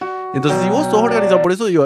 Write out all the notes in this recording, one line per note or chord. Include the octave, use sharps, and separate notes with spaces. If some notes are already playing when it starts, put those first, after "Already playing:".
F#4
B2 F#3 G5
D5 A5